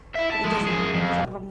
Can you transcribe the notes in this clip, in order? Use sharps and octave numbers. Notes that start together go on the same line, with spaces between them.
E4 E5
A5
F3 G#3
F#2 G#4
F2